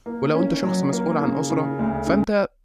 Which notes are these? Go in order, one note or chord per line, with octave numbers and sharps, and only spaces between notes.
A#3
C#4
F#3
A#3
C#3
C#3
D2
C#3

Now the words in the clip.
ولو أنت شخص مسؤول عن أسرة فأنت